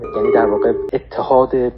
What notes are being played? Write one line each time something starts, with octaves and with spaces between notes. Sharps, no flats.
A4
G#4
G4
D#4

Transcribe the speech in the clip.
یعنی در واقع اتحاد